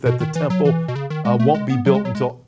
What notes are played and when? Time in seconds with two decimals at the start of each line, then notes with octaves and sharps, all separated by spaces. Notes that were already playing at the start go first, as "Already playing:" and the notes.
0.06 B2
0.20 D#3
0.35 E3
0.50 F#3
0.65 E3
0.88 B2
0.95 C#3
1.10 D#3
1.25 G#3
1.40 A3
1.54 G#3
1.70 B3
1.86 F#3
1.95 G#3
2.05 F#3
2.15 G#3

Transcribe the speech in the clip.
that the temple uh, won't be built until